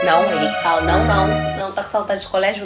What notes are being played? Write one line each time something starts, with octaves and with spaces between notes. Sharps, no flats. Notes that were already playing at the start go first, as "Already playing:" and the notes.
Already playing: C#5 E5
D#5 F#5
D#2 D#3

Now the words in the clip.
Não, o Henrique fala, não, não, não, tá com saudade de colégio?